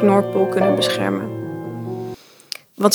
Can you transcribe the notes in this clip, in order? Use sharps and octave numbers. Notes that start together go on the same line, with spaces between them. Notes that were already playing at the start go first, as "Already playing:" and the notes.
Already playing: A#2 F3 C5 D5
F#3
F#3 C5
A#2 D5
C#5
A2 C5
A2
A2
E3
A#2
F#3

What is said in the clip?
Noordpool kunnen beschermen. Want